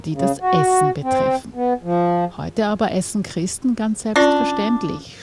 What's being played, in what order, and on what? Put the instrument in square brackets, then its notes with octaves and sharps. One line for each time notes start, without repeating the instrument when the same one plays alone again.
[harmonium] C#3
F#4
C4
B3
F3
[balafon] C#4 F4 D5 [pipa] D4